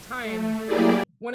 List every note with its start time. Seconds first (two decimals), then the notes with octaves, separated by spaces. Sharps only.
0.21 A3
0.66 F#3 A#3 E4 G4 G#4 D5